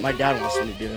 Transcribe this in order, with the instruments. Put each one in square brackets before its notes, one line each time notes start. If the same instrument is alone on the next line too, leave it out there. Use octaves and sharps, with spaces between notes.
[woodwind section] F#4
F#4
G#4
[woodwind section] G4 [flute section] C5 F5 A#5 C#6
[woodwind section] G4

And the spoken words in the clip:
My dad wants me to do it.